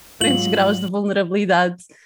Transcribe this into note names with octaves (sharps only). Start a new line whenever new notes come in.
G#2 F#3 F4 F#7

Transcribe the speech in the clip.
diferentes graus de vulnerabilidade